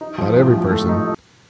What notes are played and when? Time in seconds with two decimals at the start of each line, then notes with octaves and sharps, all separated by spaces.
0.01 D#4
0.18 F3
0.36 A2
0.54 F3
0.71 A3
0.89 D#4